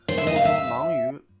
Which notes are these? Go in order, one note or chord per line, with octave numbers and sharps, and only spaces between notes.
C5
E5
D#5
F5
E5